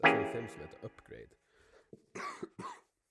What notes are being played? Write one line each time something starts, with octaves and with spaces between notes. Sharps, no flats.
E3 A#3 C#4 G4 G#4